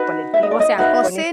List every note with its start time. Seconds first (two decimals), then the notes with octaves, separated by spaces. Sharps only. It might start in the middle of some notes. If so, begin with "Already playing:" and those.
Already playing: D#4 F#4 B4
0.34 E5
0.43 D#5
0.51 D5
0.60 D#5
0.78 D#4 F#4 B4 E5